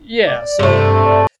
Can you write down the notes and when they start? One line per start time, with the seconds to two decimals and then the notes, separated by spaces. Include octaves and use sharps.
0.27 D5
0.59 G2 C3 A3
1.05 D5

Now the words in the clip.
Yeah, so